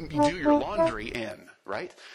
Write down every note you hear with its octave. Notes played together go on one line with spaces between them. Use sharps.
D4
D4
E4